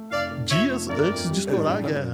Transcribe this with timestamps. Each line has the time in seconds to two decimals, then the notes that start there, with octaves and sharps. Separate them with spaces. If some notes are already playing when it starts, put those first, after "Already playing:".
Already playing: A3
0.11 F1 D5 F5
0.30 F1
0.51 F3 C#5 E5
0.70 A3
0.89 G1 A#4 D5
1.10 F2
1.30 G3
1.49 D4
1.69 A1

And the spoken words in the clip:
dias antes de estourar a guerra.